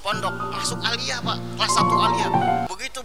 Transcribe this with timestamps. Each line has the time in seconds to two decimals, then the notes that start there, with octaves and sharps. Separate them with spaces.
0.12 A#2 F3 F#6
0.26 F6
0.40 D#6
0.54 D6
0.67 A#2 F3
1.23 A#2 F3
1.69 C6
1.78 A#2 F3 C#6
1.92 C6
2.06 A#5
2.20 A5
2.34 A#2 F3 G5
2.41 F#5
2.48 F5